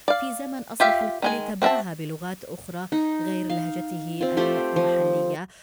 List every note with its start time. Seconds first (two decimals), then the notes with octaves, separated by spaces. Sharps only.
0.08 D5 F5
0.80 F4 G4 E5 F5
1.22 D#3 G#3 G#5
1.62 C4 F#4 A#4 E5 A5
2.92 D#4
3.50 F5
4.21 C4 F4
4.37 A3 F4 G4 C5
4.76 F3